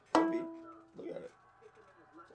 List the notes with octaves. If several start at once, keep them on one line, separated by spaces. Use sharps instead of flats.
E4